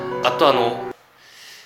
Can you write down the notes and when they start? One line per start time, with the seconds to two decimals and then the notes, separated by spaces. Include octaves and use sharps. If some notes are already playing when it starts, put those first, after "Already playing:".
Already playing: C#2 B2 F#3 C#5
0.11 B4
0.30 B4
0.50 B1 B2 F#3 G4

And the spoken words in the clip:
あとあの